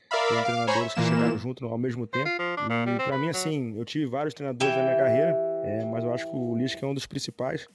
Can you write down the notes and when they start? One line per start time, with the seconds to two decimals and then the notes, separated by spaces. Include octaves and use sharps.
0.11 A#4 D5 E5 F5 B5
0.43 F5 D6
0.67 C5 C#5 G#5 A#5 B5 C#6
0.81 E5
0.95 A#2 E3 A#3 E7
2.13 C5
2.25 F4
2.39 F3
2.57 D4
2.69 A#2
2.86 G3
2.99 C4
3.11 B4
3.33 F#3
4.60 E3 G4 E5 G5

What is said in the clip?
Foram treinadores que chegaram junto ao mesmo tempo. E para mim, assim, eu tive vários treinadores na minha carreira, é, mas eu acho que o Lisca é um dos principais.